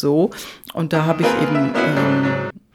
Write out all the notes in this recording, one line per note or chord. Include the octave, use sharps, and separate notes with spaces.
D#3
A#3 C4 F4 G#4 A#4 B4
E5
F#3 A#3 B3 C#4 E4 F#4
G#2 F#3 G3 A3
G#2 F#3